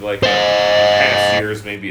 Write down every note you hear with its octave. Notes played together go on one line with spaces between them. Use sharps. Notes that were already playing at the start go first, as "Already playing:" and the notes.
C5 D#5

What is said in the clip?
like a, in past years, maybe